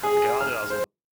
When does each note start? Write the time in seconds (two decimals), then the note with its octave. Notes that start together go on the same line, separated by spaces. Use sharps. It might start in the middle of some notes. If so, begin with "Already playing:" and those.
0.03 G#4
0.41 F6
0.70 C5